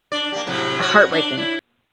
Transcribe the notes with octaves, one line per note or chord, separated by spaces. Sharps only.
D4 D5
A#3 G4
A2 C3 F#3
F#4 C#5
D4
E4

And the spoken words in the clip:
heartbreaking.